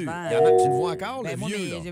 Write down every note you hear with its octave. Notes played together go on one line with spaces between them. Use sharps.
E5
A#4
F#5
F#4